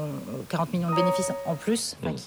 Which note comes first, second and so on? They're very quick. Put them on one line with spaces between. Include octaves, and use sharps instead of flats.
D#6 A#5 C#5